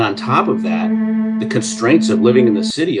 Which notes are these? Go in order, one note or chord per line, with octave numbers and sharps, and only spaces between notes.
A3
A3